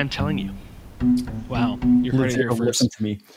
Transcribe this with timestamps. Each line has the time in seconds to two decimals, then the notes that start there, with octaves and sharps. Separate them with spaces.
0.19 G2
1.00 B2
1.27 A2
1.55 B2
1.82 B2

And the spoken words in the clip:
I'm telling you. Wow, you're right Legit, here listen to me.